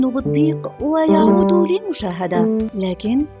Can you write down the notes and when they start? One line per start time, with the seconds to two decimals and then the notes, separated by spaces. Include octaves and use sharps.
0.25 D3
1.08 G3
1.18 A3
1.27 G3
2.34 A3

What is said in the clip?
بالضيق ويعود للمشاهدة. لكن